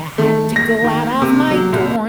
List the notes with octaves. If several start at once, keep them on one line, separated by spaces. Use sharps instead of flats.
A3
A#6
D#3
C3
F#3
C2